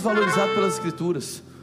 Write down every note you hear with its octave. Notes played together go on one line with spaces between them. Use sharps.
F#4
F4
C5
F#4
A4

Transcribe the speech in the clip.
valorizado pelas Escrituras,